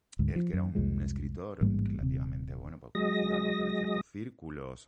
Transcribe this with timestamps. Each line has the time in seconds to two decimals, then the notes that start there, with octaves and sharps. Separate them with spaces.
0.19 D2 G#2
0.36 F3
0.53 F#2
0.75 C2 F2 F3 G#3
1.61 A1 G#2 G3 A#3
1.99 D#1 C3
2.95 F#3 G#3 D#5 A#6